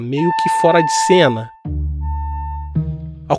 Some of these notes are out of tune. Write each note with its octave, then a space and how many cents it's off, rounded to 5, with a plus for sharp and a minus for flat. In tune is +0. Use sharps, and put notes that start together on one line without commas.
A5 +20
A5 +30